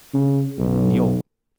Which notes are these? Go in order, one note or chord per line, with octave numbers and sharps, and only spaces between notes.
C#3
B1